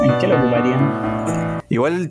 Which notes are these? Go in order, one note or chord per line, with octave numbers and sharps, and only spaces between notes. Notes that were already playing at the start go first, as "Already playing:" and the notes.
Already playing: D5
B2
B2
B2
A2
A2
E3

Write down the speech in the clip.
en qué lo ocuparían. Igual